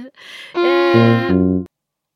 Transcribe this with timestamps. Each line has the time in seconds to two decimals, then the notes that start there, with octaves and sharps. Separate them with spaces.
0.55 F4
0.94 A#2
1.29 F#2